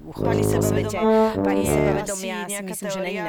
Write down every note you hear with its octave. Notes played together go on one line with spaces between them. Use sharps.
G#1
A3
G2
D2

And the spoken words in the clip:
chodiť Pani po svete. Pani sebavedomia si myslím, že není teória?